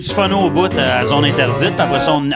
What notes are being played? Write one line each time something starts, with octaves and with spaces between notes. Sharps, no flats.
G2 C#4
F2
G2 D4
C#4
F2 A#3
G2
A2 A3
A#2
F3
A#2 G3
C#3 G3
D3 F3
E3 F3
E3 C#4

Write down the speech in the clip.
du fun au bout à Zone Interdite. Puis après ça, on,